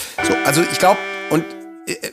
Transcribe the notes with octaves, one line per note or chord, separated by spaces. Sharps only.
G3 E4 F#5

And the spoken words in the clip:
So, also ich glaube, und äh,